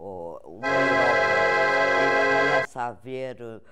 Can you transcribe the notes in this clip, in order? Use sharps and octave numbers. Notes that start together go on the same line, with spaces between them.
F#2 C#3 C5 E5 G#5